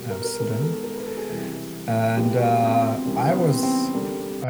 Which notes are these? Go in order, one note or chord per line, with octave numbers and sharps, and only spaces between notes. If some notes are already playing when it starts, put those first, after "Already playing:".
Already playing: B2 G3 A#3
A#4
A#4
D#3 G#3 B3 A#4
A4
A#4
B4
A4
G#4
C3 E3 G3
A2 F3 G#3 B3 G4
F#4
C4
C4
C4
C#3 E3 G3 A#3
B3
C4
C4
D3 G3 A#3